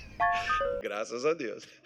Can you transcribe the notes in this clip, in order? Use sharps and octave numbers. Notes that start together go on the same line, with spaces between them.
F5 A5 C#6 G#6 A6
D#6 G6 A6
B4 C#5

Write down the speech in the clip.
Graças a Deus.